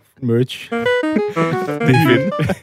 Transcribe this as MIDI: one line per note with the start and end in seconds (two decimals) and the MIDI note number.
0.72 0.84 58
0.85 1.01 71
1.03 1.14 63
1.18 1.29 68
1.36 1.48 52
1.52 1.64 66
1.67 1.78 50
1.80 1.91 58
1.93 2.02 80
2.05 2.12 64
2.16 2.27 72
2.31 2.40 74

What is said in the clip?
merch. Det er fedt.